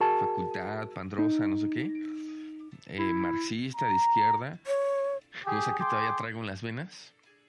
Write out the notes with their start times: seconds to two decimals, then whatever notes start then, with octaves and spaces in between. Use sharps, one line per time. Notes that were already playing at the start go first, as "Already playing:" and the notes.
0.01 F#4 G#4 A#4 A5
1.19 D#4
2.98 E4
3.76 A#5
4.67 C#5
5.45 G4 G#4
5.79 G#4 G5 C6 D6